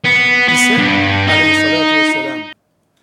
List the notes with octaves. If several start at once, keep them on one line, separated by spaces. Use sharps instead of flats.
B3
B3
G2
D#4